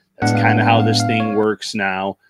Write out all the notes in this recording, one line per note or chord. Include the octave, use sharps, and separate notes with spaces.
A2 G#3 B3 D4 F#5
F5
F#5
F5
F5
C#5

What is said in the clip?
That's kind of how this thing works now.